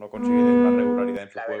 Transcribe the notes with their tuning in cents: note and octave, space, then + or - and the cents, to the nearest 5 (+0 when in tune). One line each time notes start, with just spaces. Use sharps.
B3 -20